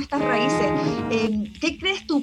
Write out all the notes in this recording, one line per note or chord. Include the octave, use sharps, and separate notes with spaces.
D#3 G#3
D#3
F3
D#3
C#3
C#3 A#3
G#2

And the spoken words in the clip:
estas raíces. Em, ¿Qué crees tú?